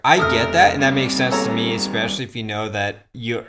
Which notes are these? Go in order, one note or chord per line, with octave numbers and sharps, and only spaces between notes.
F1 C#3 A4 A#4 E5 D#6 F6
A#2 G3 C4 C#4
A#3 B3 G#4 A4 C#5 A#5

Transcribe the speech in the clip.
I get that, and that makes sense to me, especially if you know that you